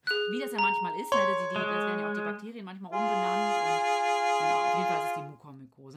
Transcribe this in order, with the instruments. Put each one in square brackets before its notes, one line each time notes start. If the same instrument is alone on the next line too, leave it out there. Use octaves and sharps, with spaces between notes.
[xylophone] G#4 F#6
A#5
[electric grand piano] C#5 [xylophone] C6
[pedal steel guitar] G#3
[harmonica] F4 G#4